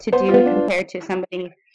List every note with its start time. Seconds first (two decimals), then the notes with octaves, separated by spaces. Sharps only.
0.12 B3 C5
0.29 F4
0.34 B3
0.45 D4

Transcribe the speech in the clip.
to do compared to somebody,